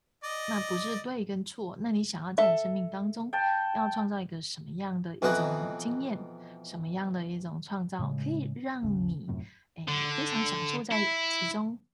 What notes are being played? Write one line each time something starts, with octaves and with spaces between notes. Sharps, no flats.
D5 D#5
A4 E5
G5 A5
F2 B2 E3 D#4 B4
A2 C#3 F3 G#3
D1 G#1 D#2 C#3
D#1 F#2 A2 C3
D3
E4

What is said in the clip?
那不是对跟错，那你想要在你生命当中要创造一个什么样的一种经验，什么样的一种创造，可以让你诶非常享受在其中，